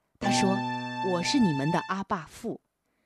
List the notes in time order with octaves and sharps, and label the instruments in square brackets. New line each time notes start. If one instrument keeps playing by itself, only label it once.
[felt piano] B2 G5 [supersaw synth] A5